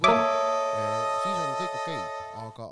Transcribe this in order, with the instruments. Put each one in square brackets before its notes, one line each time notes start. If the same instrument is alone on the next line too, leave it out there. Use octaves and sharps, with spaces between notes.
[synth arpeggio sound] A#3 D6 [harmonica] A4 D#5 [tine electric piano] C#5 E5 D#6